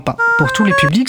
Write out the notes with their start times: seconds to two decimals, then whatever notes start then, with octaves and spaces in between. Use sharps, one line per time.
0.19 A#4
0.44 C5
0.70 C#5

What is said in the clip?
pas. Pour tous les publics,